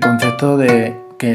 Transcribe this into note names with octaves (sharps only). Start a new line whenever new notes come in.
F4
D5
F#4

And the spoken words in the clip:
concepto de que